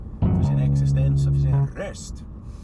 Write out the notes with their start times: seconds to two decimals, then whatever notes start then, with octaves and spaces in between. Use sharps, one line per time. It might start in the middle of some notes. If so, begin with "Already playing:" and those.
0.22 G#1 F2 F#3
0.43 C#2
1.53 C#3